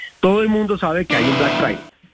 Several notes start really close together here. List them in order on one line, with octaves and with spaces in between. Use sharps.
D4 B3 E3 E4